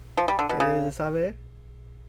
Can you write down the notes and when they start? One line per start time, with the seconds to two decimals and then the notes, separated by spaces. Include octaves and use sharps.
0.17 F3
0.28 G3
0.39 D3
0.49 B2
0.60 C#3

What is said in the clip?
que debes de saber.